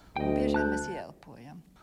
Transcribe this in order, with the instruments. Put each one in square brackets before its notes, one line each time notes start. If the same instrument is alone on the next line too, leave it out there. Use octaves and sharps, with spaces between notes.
[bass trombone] D2 [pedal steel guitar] D#5 G5
[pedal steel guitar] A5 F#6 G6